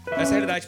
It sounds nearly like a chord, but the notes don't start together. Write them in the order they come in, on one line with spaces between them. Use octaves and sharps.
B4 E5 C#4